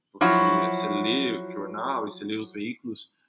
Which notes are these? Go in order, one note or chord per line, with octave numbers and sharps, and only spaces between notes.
F3 F#3 E4 F#4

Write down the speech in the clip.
Porque você lê jornal e você lê os veículos,